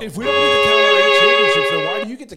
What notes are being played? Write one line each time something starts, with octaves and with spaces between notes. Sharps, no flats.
G#4 C#5